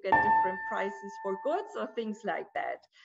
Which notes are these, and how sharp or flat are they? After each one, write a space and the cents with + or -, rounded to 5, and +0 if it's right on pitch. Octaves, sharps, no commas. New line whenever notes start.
A5 +15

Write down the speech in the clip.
get different prices for goods or things like that.